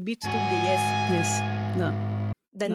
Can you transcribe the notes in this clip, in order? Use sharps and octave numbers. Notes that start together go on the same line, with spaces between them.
G#2 F#4 G#5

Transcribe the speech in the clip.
biti tu gdje jesi. Jes, da. Da, Da.